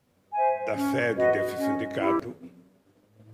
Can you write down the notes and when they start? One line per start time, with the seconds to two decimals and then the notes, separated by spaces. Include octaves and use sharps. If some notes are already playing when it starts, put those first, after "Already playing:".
0.34 C5 E5 G#5
0.75 C#4
1.17 F#4 B4 D#5
1.58 C#4
2.00 E4 G4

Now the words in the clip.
da sede desse sindicato